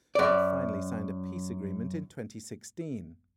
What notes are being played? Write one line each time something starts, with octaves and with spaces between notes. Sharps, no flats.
F#2 D5